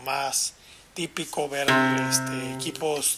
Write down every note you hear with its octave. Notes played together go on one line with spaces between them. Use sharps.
C3